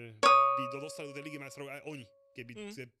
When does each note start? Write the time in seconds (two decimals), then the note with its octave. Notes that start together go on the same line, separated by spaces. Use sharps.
0.23 C#5 D#6